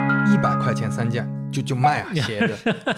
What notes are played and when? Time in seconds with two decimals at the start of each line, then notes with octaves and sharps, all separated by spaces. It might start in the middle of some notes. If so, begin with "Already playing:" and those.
Already playing: C#3 G#3 C#4 G#4
0.09 F6
0.44 D#6
1.84 F#5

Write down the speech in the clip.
一百块钱三件就就卖啊鞋子，